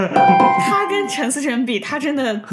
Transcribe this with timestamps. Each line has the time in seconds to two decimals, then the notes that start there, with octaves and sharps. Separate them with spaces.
0.16 G5
0.28 C6
0.40 C6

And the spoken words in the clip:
他跟陈思诚比，他真的